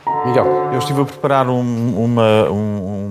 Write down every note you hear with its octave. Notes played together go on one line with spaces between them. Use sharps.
D3 A#5
F#4 C5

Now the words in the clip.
Miguel. Eu estive a preparar um, uma, um, um,